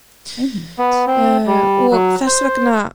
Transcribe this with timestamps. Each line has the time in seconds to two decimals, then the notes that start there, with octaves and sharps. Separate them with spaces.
0.79 B3
1.07 C4
1.47 G3
1.92 F#3
2.27 C5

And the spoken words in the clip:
Einmitt uh, og þess vegna